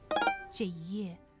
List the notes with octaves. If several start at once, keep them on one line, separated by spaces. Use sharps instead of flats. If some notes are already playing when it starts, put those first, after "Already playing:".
D#5
G#5
A#4
G5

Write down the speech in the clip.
这一夜